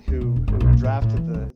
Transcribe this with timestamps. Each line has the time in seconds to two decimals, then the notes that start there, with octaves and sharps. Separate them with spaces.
0.08 D2
0.21 B2
0.36 E1
0.48 G#1
0.60 B1
0.73 A#3
0.84 A2
1.02 A2
1.17 E3
1.34 C2